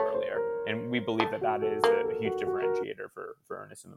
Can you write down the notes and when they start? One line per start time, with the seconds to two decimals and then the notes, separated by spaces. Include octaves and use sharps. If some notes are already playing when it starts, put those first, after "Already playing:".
Already playing: A3 C#5
0.14 C5
0.35 A#4
1.20 A3
1.41 F#4
1.62 A4
1.83 A#3 A#4
2.04 A4
2.25 F#4
2.47 F#4
2.62 A#4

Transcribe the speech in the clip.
earlier. And we believe that that is a, a huge differentiator for, for Earnest in the